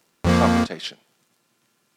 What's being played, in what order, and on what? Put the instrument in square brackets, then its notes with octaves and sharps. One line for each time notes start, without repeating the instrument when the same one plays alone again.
[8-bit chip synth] F2 F3 A#3